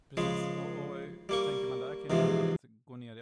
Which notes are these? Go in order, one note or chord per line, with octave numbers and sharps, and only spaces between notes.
C#3 F3 G#3
G3 A#3 C#6
E2 G#2 C3 F3